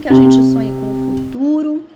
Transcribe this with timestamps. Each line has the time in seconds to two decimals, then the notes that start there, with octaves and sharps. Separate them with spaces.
0.10 C3